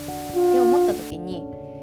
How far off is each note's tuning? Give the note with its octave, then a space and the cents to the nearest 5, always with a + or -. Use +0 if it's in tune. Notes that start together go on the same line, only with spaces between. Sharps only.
F4 +25